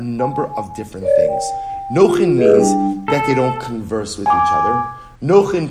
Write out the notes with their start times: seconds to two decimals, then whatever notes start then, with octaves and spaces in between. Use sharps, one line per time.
0.19 G#5
1.02 A#4 C#5 D5
1.28 G5
2.00 F4
2.36 E4 G4 G#4 B4 D#5
2.53 G3 D4 G5
3.08 A4
4.26 G#5 D6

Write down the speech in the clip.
number of different things. Nochin means that they don't converse with each other. Nochin